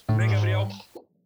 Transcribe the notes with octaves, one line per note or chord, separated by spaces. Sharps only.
A2
A2
G#2